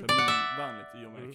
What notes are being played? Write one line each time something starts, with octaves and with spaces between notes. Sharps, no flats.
D5
F#5
E5